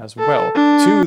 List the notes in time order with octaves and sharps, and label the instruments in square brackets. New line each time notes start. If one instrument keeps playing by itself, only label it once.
[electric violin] A4
D4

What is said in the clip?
as well. To